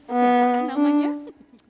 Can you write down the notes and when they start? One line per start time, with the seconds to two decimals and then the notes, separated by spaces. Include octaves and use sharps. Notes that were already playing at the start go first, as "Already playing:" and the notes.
0.12 B3
0.76 D4